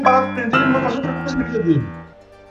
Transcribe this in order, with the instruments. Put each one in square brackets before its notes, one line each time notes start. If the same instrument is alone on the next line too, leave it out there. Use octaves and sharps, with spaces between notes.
[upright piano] G2 G#6 D7
G1 E3 E6 F6 E7 F#7
E2